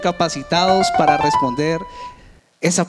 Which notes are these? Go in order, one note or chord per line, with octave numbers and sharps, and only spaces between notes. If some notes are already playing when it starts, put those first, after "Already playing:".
Already playing: D5
F5
F#5
F5
F#5
G5
A5
B5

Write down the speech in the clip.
capacitados para responder esa